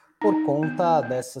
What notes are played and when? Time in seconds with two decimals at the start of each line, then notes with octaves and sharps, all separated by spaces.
0.21 D#4
0.63 B3
1.03 B3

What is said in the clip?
por conta dessa